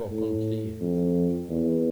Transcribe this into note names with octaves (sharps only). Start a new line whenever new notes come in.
A2
F2
E2